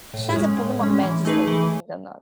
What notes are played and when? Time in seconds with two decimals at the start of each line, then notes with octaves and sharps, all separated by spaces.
0.14 A2
0.36 G#3 C#4
0.58 A2
0.81 G#3 C#4
1.03 E3
1.25 A3 D#4 G#4 B4
1.47 E3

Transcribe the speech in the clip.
是。但是不那么 man 是谁定义的呢？